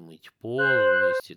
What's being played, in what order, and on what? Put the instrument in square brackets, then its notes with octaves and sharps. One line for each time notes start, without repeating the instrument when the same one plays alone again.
[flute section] C5 [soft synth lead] F#6